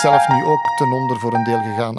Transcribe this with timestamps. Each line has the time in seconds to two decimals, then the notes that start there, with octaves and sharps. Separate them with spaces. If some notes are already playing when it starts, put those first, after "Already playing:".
Already playing: F5 G#5 A#5
0.13 G5
0.31 A#5
0.65 A#5
1.35 G5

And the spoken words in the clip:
zelf nu ook ten onder voor een deel gegaan